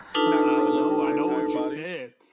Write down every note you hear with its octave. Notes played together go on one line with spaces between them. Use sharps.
D4 D#4 F4 A4 B4 A5